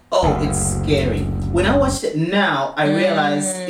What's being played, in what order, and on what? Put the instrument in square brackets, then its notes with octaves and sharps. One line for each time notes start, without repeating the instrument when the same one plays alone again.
[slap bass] F#1 D2